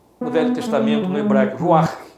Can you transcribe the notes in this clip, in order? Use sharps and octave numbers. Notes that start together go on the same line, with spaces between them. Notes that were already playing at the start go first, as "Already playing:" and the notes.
B3
B3
A3
F#3
G#3
E3